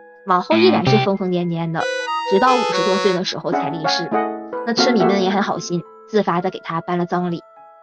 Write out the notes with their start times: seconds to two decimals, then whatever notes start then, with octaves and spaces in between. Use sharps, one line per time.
0.52 A2
0.87 C2 C3 G4
1.80 B4 C5
2.07 A#5 D#6
2.26 B4
2.47 G#4 A4
2.73 F#3 C#5
3.52 C#4 D4 G#4 E5 F#5
3.84 C#5 F5 F#5 G#5
4.12 A3 E4 G#4 D#5 F#5
4.53 B4
4.77 A#3 C4 F#4 A4 F5
5.00 A3 A#3 F#4 G4 E5 F#5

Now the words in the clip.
往后依然是疯疯癫癫的，直到五十多岁的时候才离世。那村民们也很好心，自发的给他办了葬礼。